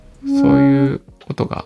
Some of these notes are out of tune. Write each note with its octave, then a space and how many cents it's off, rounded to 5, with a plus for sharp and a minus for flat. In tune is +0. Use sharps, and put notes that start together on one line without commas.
C#4 +10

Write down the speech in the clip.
そういうことが、